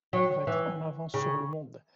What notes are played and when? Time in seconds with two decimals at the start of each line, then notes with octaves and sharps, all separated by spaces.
0.13 F#3
0.47 E3
1.14 C#3